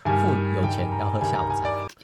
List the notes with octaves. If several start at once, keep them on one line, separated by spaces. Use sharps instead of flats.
G2 D#3 G3 G#5
G2 D#3 G3 G5
A#5
G2 D#3 G3 G#5
A#5
G#5
D5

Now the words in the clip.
富有钱要喝下午茶，